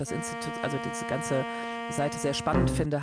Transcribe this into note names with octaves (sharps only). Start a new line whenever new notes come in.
A#3
B1 C3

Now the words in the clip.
das Institut, also diese ganze Seite sehr spannend finde,